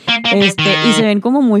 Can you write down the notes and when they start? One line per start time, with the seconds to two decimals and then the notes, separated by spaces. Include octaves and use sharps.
0.09 A#3
0.25 A#3
0.42 G3
0.59 D#3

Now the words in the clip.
Este, y se ven como muy